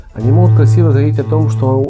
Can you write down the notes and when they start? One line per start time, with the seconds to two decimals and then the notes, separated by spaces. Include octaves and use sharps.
0.17 A2
1.18 A2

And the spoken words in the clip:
они могут красиво говорить о том, что